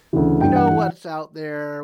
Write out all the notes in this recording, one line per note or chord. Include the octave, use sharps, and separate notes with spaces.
D2 C#3 E3
G2 E3 G5
F#5
E3